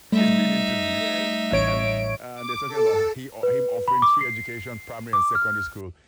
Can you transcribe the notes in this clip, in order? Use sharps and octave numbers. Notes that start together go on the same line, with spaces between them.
G3 A3 D#4 E5
A1 C#5 D7
D6
A4
B4
B5
D6
C7
D6
F6